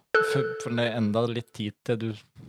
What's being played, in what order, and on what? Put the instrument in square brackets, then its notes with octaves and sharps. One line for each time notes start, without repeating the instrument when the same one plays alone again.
[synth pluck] A4 F#6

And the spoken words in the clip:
for, for det er enda litt tid til du